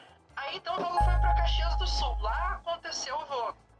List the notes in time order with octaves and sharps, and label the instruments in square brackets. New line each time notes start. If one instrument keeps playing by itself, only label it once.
[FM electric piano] G#1 G#5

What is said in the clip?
Aí então o jogo foi para Caxias do Sul. Lá aconteceu o jogo.